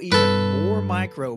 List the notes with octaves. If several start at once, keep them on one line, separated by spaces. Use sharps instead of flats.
G2 A4 B4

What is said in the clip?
even more micro